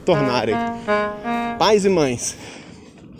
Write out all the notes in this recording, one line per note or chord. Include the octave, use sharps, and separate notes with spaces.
G#3
A#3
G#3
A#3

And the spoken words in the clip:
tornarem pais e mães